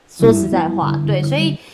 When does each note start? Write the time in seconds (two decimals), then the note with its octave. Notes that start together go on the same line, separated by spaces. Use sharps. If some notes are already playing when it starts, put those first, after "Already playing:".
0.23 G3 E4
0.53 B3
0.82 D3
1.10 D3
1.39 G3